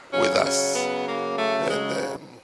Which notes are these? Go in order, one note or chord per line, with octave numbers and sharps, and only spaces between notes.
C#3 F#3 C#4
C#4
B3
A#3
A3
G#3